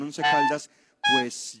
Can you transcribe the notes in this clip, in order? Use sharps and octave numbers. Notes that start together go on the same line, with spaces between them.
F#5 A5
G#5